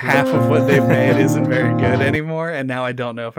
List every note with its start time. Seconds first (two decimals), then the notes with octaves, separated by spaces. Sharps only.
0.13 C4
0.34 A#2
0.55 C4
0.77 A#2
0.98 D4
1.19 D#3
1.40 C4
1.61 A#2
1.83 G2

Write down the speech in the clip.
half of what they've made isn't very good anymore and now I don't know if